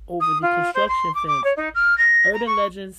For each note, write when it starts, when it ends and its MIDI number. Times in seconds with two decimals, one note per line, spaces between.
0.20 0.38 87
0.42 0.70 65
0.74 0.86 72
0.88 1.13 84
1.14 1.25 86
1.27 1.43 86
1.43 1.53 73
1.56 1.68 63
1.74 1.96 89
1.97 2.29 94
2.33 2.41 82
2.46 2.64 85